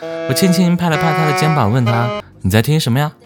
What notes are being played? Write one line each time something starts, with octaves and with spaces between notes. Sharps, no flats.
E3
F#3
G#3
G3
G#3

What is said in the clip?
我轻轻拍了拍她的肩膀，问她：“你在听什么呀？